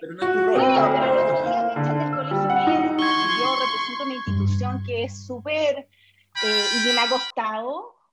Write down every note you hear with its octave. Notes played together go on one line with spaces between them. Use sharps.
F#4
C4
D2
C5
A#3
D3
E6
G3
F#5
D#4
C6 C#6 G#6 G7
G2
F4 G5 B5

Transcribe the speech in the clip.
Pero no es tu rol. Puedo, pero al otro día me echan del colegio médico, pues si yo represento una institución que es súper eh, y que me ha costado,